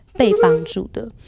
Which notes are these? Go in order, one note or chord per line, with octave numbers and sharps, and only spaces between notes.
A4
G#4
A#4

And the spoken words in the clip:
被帮助的。